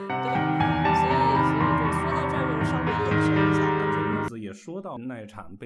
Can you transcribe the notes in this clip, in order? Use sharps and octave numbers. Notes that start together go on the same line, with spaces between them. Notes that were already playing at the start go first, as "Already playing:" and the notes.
Already playing: G3
C3 F#5
F#5
D#3 G5
E2 G#5
G3 A5
C3 A#5
D#3 B5
E2 C6
G3 C#6
C3 C#6
D#3
E2
G#2
D#3
G3
G#2
G#2
D#3